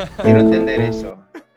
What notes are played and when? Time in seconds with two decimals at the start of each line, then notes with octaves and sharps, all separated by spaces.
0.24 A2 A3
0.51 F3
0.77 A#2